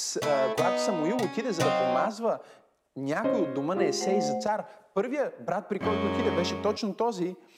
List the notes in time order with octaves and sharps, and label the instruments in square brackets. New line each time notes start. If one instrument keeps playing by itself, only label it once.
[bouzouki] A3 E4
B3 D#4
B3 C#4
F#3 C4 D#4 F4
[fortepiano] C#4 C5 D#5
G#3 F4 G4
[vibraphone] A3 C5 F#5
[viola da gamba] F#2 F#3 G#3